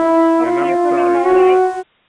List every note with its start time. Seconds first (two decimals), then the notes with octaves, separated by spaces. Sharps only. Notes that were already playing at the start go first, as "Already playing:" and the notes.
Already playing: E4
0.46 F4
1.24 F#4